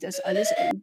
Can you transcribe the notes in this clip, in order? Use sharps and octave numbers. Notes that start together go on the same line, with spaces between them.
C#5
D5
D#5
E5
F5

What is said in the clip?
das alles ein